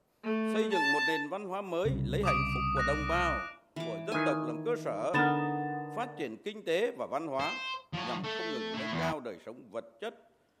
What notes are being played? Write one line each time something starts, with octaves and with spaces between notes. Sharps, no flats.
A3
A5
C2 C#3
D6 D#6 D7
F#6 A#6
E3 D6
D#3 E3 G#5
D3 B3 D#4 A#4 B4 A6 E7
C5
F3 C#5
A3
A3 E4
E2